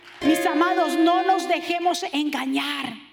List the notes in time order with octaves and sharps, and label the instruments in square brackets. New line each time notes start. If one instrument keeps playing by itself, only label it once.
[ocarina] E4 [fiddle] F4 [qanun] C#5 D#5 C6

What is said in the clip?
Mis amados, no nos dejemos engañar.